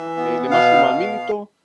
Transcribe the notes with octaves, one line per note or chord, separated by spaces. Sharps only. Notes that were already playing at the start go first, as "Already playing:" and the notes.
Already playing: E3 E5
B3
B2 F5
B2